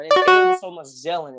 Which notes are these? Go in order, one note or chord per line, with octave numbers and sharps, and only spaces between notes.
D5
F#4
D5
F#4